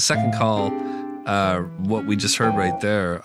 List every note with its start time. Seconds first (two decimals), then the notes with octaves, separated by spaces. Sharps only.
0.13 A2 E5 F5
0.56 C4 D4 G4 G#4
1.43 E3
1.97 C#4
2.42 D#2 E3 F3 B4 G5 G#5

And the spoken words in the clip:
second call, uh, what we just heard right there,